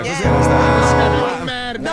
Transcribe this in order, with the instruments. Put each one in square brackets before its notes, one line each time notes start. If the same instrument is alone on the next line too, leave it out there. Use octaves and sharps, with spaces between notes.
[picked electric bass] D#2 B2 [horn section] G#2 [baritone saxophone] C#4 [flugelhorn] B4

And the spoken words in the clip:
niente, Cos'era sta. no. Oh, ma, merda.